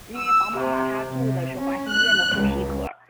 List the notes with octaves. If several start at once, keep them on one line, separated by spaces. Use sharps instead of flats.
E6
C3
C3
C#4
F#6
C#2